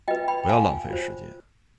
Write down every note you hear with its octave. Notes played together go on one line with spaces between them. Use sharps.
F4 B4 D#5 G5
G5 B5
F5 G#5
F4 C5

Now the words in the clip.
不要浪费时间，